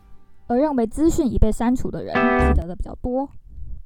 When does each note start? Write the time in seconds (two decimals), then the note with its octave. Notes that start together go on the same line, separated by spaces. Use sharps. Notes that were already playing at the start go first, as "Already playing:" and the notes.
2.15 B3 G4 E5
2.39 C#2 D3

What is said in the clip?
而认为资讯已被删除的人，记得的比较多。